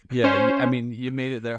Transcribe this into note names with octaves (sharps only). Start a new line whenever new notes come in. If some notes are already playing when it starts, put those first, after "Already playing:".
C#4 C5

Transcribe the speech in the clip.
Yeah, I mean, you made it there.